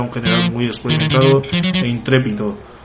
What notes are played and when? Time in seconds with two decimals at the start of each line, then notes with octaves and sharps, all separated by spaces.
0.26 F3
0.90 D#3
1.00 D#3
1.10 D3
1.21 D#3
1.53 F3
1.64 F#3
1.74 F#3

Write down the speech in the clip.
un general muy experimentado e intrépido.